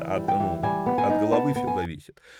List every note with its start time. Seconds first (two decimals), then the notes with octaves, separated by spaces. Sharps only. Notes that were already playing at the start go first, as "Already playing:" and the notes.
Already playing: E3
0.17 G3
0.28 G5
0.40 E3
0.63 G3 G#5
0.86 B3
0.98 G#5
1.09 D#4
1.32 B3 A5
1.56 B3
1.67 G#5